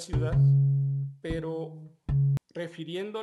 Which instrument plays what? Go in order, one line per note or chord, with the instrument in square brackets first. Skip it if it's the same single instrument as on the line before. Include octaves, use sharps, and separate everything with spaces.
[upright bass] B2
C#3
D#3
C#3